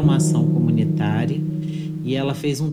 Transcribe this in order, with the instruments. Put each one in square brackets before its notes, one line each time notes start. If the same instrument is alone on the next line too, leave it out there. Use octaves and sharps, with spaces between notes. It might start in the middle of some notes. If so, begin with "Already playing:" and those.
[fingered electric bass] D#3 F3 F#3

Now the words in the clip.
uma ação comunitária e ela fez um